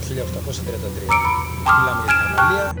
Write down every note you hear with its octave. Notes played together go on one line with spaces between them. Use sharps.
A#5 D6 E6 C#7 D7
B5
G5 A5 C6 D6 D#6 F6
G#5 F6 G#6 D7 E7
G5 A5 C#6 F6 F#6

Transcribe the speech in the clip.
1833. Μιλάμε για την Αμαλία